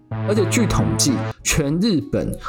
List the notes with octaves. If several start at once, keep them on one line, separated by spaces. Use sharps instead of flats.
A2
A2
A2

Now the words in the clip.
而且据统计，全日本